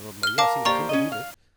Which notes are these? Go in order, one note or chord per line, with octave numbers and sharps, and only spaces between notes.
F6 G7
A#4 F5 A5 D6
A#3 G4 C5 D5 A#5 C#6
C#4 D#5
F5